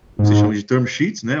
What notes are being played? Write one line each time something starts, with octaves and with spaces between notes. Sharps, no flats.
G#2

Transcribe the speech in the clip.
o que se chama de term sheet, né?